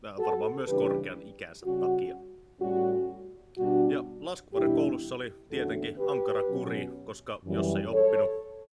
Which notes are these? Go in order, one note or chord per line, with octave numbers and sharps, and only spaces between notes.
F#4 A4
C#3 E3 G3 D4 G4 B4
C#3 G3 C#4 F#4
A2 G3 C#4 F#4
B2 G3 D4 F#4
E2 B2 G3 D4 E4 G4
E2 D3 A3 C#4 F#4 A4
G4 B4
B2 F#3 C#4
F#2 E3 G3
A4 C#5